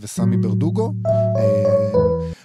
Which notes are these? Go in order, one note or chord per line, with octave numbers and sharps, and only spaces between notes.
A2 F#3
A2 F#3 E5
C#5
C#5
E2 E3 B4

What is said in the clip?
וסמי ברדוגו. אה,